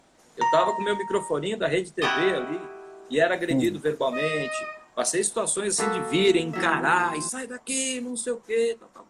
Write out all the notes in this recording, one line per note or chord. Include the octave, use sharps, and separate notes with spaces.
A#5
E4 F#4 G4 A4 D#5
D#5
A#3 F#4 A4 B4
E3 F#3 E5
C5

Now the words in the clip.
Eu estava com meu microfoninho da Rede TV ali e era agredido hum. verbalmente. Passei situações assim de virem, encarar e sai daqui, não sei o quê, tal, tal,